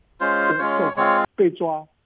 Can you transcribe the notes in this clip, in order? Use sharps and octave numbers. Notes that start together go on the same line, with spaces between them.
G#3 C#4 F4 C5
G#3 C#4 F4 C#5
G#3 C4 F4 C#5